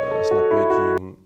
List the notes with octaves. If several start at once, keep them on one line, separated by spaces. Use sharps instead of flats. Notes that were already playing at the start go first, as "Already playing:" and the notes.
Already playing: C#5 D#5
A4
F#4
E4
F#4